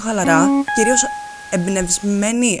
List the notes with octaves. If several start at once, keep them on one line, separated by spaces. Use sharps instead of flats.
C#4
G#5